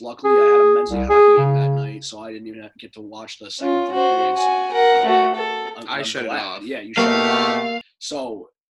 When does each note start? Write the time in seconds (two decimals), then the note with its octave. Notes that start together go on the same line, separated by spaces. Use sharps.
0.25 G#4
0.90 C2
1.10 G#4
1.38 C#3
3.59 C#4 F4
3.92 F#4 C5
4.34 F#4 G#5
4.72 A#4 F#5
5.05 A3 F#4
5.35 A4
6.97 B2 A3 A#3 G4 F5